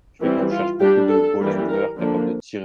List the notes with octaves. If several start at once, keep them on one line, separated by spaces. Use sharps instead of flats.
E3 G3 C4
F4
G3 D4 G4
A4
E3 G3 A#3
A#4
D3 F3 A#3 D4